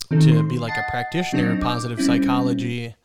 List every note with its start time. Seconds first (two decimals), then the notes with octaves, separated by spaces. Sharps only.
0.11 D#3 C4 D#4 A4
0.32 C6
0.67 D#5 F#5 A5 A6 C7
1.32 F#3 C4 D4 D#4 D#5
1.61 D6 G6
1.97 G3 C4 C#4 E4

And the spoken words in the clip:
to be like a practitioner, positive psychology.